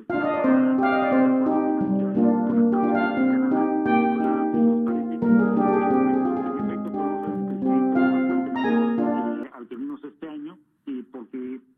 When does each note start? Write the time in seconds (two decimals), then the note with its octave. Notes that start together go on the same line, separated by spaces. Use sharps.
0.10 D4 F4 F5
0.24 D#5
0.34 D5
0.44 C4 C5
0.78 G4 F5
0.92 D#5
1.02 D5
1.12 C4 C5
1.46 D#4 G4
1.81 G3
2.15 A#3 D4 F4
2.50 A#3
2.72 G4
2.83 D4 F4
2.95 F4 F5
3.17 C4
3.51 D#4 G4
3.86 A#3 G4 G5
4.20 D#4 G4
4.54 A#3
4.88 F4
5.22 G3 A#3 A#4
5.39 G#4
5.57 D4 G4
5.68 G4
5.73 G#4
5.90 C4 G4
6.13 G#4
6.25 F4
6.37 G#4
6.59 G#3 G#4
6.94 D4 G4
7.27 G3
7.62 C4 G4
7.95 C4 F4 F5
8.30 F4
8.56 A#5
8.64 A#3 G#4 G#5
8.98 D4 F4